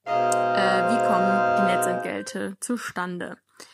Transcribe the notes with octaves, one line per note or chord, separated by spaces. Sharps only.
G#2 B2 G#3 C5 D#5 F5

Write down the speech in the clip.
äh, wie kommen die Netzentgelte zustande?